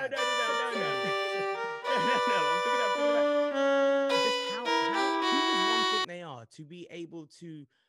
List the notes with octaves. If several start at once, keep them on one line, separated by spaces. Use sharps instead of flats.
B4 D5
A#4
G4 D5
G4
A#4
B4 D5
D4
C#4
B4
E4 A#4
G4
F#4